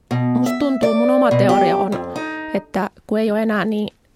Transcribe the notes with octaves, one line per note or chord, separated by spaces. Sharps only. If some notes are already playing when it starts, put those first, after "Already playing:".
B2
E5
D5
B2
G4
F2
D#4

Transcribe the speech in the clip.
musta tuntuu, mun oma teoria on, että kun ei ole enää niin